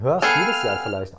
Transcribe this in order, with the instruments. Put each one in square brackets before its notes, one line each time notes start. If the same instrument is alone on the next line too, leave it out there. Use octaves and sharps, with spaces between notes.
[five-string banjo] B3 G#4 A4 [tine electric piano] F5 G5 G#5 [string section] F6